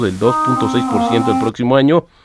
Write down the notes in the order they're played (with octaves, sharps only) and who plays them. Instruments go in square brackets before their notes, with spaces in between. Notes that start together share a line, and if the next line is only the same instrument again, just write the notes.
[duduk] D#4
C4
A#3
C4
C4